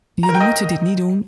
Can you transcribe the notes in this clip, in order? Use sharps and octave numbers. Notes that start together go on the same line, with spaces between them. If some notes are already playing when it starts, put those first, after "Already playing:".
A#5
A#4
G5
D#5